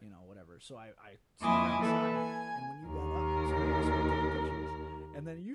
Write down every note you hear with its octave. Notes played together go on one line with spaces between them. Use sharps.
F2 A#3 E4 D#5 G#5 D6
E3 A#3 A4 B4 E5
G#5
D#2 A#4